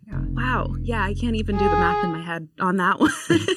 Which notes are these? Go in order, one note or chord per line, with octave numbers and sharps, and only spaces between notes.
F1
G#4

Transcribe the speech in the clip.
Yeah. Wow. Yeah, I can't even do the math in my head on that one.